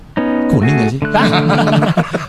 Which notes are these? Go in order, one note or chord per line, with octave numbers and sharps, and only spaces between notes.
B3 C#4 D#4
A3 F#4 G#4
D3 A3 F#6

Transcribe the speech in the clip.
Kuning gak sih?